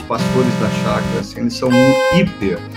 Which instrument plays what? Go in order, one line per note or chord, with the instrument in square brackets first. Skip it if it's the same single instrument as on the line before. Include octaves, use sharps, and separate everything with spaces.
[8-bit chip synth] C3 F3 G3
[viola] C5 [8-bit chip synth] G#5 C6 G6